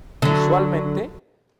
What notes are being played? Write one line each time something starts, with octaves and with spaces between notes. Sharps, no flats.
D3 F#3